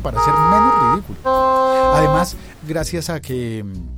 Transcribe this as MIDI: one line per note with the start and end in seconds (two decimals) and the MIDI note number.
0.16 0.94 68
0.16 0.94 70
1.25 2.22 60
1.25 2.22 72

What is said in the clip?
Para ser menos ridículo. Además, gracias a que